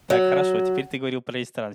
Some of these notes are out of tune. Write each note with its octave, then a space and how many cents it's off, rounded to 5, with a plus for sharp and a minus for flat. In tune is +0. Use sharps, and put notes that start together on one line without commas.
F#3 +5